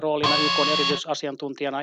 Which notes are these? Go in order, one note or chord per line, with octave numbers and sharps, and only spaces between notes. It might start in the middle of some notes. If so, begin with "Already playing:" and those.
F3 C#5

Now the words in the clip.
roolina YK erityisasiantuntijana,